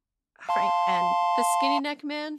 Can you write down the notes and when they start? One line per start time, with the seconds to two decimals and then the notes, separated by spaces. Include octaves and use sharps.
0.49 F5 A5 C6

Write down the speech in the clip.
Frank and The Skinny Neck Man.